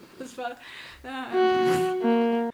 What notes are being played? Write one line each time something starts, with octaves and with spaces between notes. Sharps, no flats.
F#4
A#3